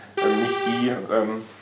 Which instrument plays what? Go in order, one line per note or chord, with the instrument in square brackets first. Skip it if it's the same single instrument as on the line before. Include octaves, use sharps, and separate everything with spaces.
[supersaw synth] G4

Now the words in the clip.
ähm, nicht die ähm,